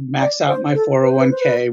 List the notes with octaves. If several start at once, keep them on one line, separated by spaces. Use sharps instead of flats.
D5
C5
A4
B4
C5
B4
C5
B4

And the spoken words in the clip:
max out my 401k